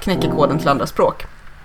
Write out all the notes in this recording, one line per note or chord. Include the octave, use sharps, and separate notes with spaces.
C2 C3 F3 B3 D#4